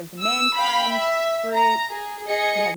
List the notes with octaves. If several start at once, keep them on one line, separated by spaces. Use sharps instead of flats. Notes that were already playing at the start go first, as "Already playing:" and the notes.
E6
F5 G5 B5
E5
A#5
G#4
G#4 D#5 C#7